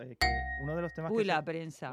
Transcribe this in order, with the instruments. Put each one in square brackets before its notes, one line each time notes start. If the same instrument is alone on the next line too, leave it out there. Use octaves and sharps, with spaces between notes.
[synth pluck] C2 [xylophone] F5 F#5 [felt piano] A#6